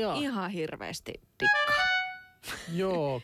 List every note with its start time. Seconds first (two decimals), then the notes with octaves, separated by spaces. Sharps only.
1.43 G#5
1.54 D5
1.66 D5
1.78 F#5